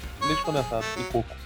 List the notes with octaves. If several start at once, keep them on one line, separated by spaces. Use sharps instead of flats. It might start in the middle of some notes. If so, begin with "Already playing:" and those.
C#5
G#4
A3
F#3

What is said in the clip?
leite condensado e coco.